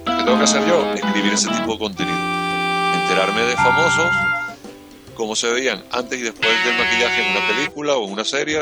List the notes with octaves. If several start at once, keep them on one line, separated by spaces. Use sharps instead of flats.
B3 E4 F5
G#3 A3 D#4 C#6
G#4
C2 G3 G#3 B4
A#2 D#3 E4
F3 D4 G4 D6
C2 F#2 C3 F5 A5 A#5
F#3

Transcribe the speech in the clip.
Pues ¿qué tengo que hacer yo? Escribir ese tipo de contenido. Enterarme de famosos cómo se veían antes y después del maquillaje en una película o en una serie